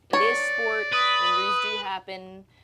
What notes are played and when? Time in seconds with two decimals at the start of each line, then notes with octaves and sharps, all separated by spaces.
0.13 C#5 D5
0.93 B4 D#6